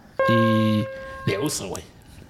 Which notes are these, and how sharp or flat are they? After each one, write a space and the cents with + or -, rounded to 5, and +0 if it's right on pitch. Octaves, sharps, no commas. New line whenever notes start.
C5 +35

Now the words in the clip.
Y de uso, güey.